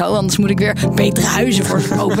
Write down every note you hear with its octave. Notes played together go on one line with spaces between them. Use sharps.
D2 C3 D#3
F2 C3 F3 G#3
D2 C3 F3 G#3 D5
C5
D#2 D#3 A#3 F4
G4
C3 G3 D4 G#4
G4
A#2 G#3 D4 G#4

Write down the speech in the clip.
Anders moet ik weer betere huizen voor ze kopen.